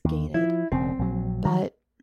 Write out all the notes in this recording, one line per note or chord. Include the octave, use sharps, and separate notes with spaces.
D#2
F3 E4
E1 C#3 C4
A#1 F#3
D#3 F3 G3 A#5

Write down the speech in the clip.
gated. But